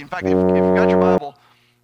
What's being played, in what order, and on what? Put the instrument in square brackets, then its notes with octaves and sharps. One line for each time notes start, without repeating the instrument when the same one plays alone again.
[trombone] F#2